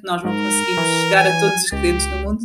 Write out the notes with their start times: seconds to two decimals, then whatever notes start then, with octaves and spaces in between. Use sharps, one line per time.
0.25 G#2 A#4
0.77 E3
1.15 G#5
1.72 C#2 G4